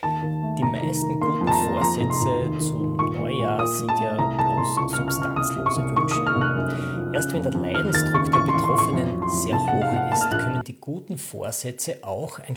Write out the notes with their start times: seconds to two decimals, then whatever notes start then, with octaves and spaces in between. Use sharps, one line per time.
0.03 D#2 A5
0.22 D#2
0.43 A3
0.62 F1 A#5
0.82 D#3
1.02 D#3
1.21 A#3 C6
1.41 F2
1.47 A5
1.51 A#5
1.62 A#3
1.77 C6
1.81 F2 A#5
2.01 F1
2.10 C6
2.21 F1
2.40 D#2
2.60 D#3
2.80 D#2
2.99 A#2 C#6
3.19 A#2
3.40 A#2
3.58 A#2 D#6
3.79 A#2
3.89 A5
3.99 A3
4.19 C2 A#5
4.39 C2 A5
4.58 C2 C6
4.77 C#2 C#6
4.93 C#2 F6
5.08 F6
5.18 C#2 F6
5.36 C2 D#6
5.56 C3
5.66 C#6
5.77 C2
5.96 D#3 C#6
6.11 A#3 D#6
6.27 F6
6.36 F1
6.41 F#6
6.56 F#2
6.75 F#2
6.95 F3
7.15 C#3 F#6
7.34 F2
7.55 F2
7.74 D#2 F6
7.93 D#2 A6
8.14 C#3 C#6
8.33 A1 C#6
8.49 A1 C6
8.64 C6
8.73 A1
8.78 C#6
8.93 F2
9.13 F#3
9.22 C6
9.32 F2
9.52 F1 A5
9.68 F1 F#5
9.82 F5
9.92 F1 F#5
10.12 A#3 A5
10.21 F6
10.31 A#1 F#6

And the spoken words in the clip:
Die meisten guten Vorsätze zum Neujahr sind ja bloß substanzlose Wünsche. Erst wenn der Leidensdruck der Betroffenen sehr hoch ist, können die guten Vorsätze auch ein